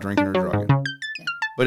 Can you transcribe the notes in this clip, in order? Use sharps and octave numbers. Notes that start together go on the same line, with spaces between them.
D4
F#3
G#2
C#3
G6
A6
D#7
F6
A5